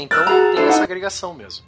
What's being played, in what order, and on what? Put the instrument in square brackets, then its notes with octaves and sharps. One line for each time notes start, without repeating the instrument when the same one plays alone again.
[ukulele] A#4 [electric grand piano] E6 F#6 A6
[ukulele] F#4 G#4 A#5
[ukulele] D4 E4 C5 [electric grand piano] A4
[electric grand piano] D#4 [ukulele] F#5